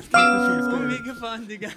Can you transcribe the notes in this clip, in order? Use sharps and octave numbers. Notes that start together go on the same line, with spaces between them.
B3 C#4 F5 D6 E6 F6